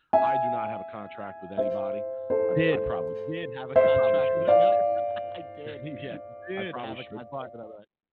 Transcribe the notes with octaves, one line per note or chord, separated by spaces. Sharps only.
E5 G#5
C5 E5
A4 C5
C5 E5
D5 F5